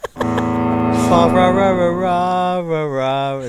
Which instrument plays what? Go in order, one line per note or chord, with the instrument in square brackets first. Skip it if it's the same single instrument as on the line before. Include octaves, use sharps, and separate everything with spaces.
[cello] E2 A2